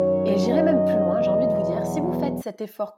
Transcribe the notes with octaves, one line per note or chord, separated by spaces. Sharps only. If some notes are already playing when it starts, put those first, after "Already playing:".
Already playing: F#2 D#3 F#3 C#5
D#5
E2 B2 F#3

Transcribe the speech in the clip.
Et j'irai même plus loin, j'ai envie de vous dire, si vous faites cet effort